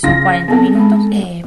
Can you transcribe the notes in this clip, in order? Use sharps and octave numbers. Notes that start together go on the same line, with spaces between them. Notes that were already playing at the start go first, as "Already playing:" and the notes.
C#3 F4 A#6
B3 C4 G#4 A4
G#3 B5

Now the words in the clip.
son 40 minutos. Eh,